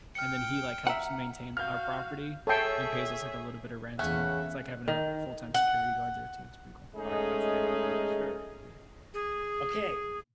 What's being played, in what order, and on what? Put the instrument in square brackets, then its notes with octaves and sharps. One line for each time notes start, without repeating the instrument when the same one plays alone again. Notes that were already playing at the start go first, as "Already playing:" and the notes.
[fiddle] G5 [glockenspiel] F6 C#7
[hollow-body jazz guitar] E5 F#5 [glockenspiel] A#5
[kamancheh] F#4 F5 [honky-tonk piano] F6 G6
[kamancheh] G#4 E5 [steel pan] A4 G5 A5 [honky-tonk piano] C#5 C7
[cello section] E2 E5 [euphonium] C#3 [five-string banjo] A3 C#4 [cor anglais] F#5
[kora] D#3
[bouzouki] F#5
[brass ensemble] G#3 A3 C#4 D#4 G#4
[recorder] G#4